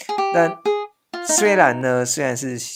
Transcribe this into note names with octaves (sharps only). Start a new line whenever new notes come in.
G#4
G4
G#4
F4
D#4
F4
D#4